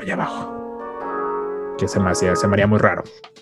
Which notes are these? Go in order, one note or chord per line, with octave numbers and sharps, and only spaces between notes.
A#3 C#4
F#4 D5
F#3 C#4 E4 G#4
C#5 B5
B2 E3 G#4
A#4 D#5